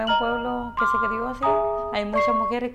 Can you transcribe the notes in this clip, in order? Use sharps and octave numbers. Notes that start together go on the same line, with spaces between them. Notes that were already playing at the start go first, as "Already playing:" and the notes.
D#5 A#5 F6 F#7
C6 D6 F6
G#4 E5 G#5 A#5 D#6
D5 C#6 C7